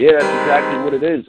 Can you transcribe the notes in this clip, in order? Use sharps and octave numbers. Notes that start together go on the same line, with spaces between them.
D#3 G3 G#3 C4 A#4 B4